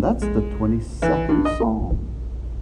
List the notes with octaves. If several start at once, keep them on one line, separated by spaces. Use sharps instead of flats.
G#3
E3
G2
D#5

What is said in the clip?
That's the 22nd Psalm.